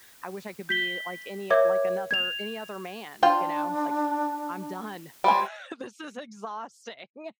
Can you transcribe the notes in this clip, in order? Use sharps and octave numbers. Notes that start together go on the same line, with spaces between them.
G6 B6 G7
A#4 C#5 E5 D6 G#6
G#6 F7
D4 F4 C5 G5
G3 C5 G#5